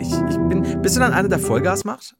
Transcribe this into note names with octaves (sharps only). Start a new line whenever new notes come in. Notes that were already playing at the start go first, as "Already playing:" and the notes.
Already playing: E2 C3 G3
E4
E2 C3 G3
E2 C3 G3
G2 G3 G4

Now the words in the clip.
Ich, ich bin, bist du dann einer, der Vollgas macht?